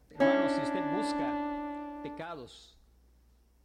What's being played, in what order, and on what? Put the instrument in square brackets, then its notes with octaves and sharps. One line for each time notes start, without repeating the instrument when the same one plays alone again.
[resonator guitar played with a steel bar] C#4 E4 [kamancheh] D4